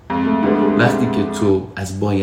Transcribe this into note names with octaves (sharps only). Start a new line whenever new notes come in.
F2 G#3
A3
D3 G3 G#3 B3
G#3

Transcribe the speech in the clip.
وقتی که تو از